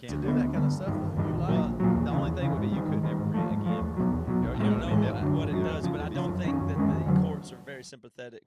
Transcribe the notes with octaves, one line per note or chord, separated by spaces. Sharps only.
D2
D3 G3 B3
D2
D3 G3 B3
G1
G2 D#3 G3
G1
G2 D#3 G3
A#1
A#2 F#3
A#1
A#2 F#3
E2
C#3 E3
E2
C#3 E3
G#2
D#3 G3
G#2
D#3 G3
G#2
F3 A3
G#2
F3 A3
E2
B2 F#3
E2
B2 F#3
B1
A2 E3 G#3
B1
A2 E3 G#3
G#1
F#2 D3 F#3
G#1
F#2 D3 F#3
E2
C#3 F3
E2
C#3 F3
F#2
D#3 G#3 C#4
F#2
D#3 G#3 C#4
F2
D3 F#3